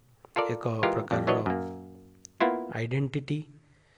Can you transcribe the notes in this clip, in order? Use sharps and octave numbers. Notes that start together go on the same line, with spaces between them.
F4 A4 A#4 D5
E3 G#3 F4 G4 A#4
F2 G3
E3 F#3 D4 B4 C#5 D#5
F#2 A#3
A#3 B3 E4 F4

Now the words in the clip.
ଏକ ପ୍ରକାରର ଆଇଡେଣ୍ଟିଟି